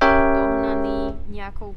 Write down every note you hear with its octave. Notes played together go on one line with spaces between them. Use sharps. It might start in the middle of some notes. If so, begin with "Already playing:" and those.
C#4 G4 A#4 C#5 E5 G5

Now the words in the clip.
dohnaní nejakou